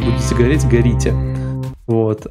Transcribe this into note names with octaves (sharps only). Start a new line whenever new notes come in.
C2 C3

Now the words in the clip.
Будете гореть, горите. Вот.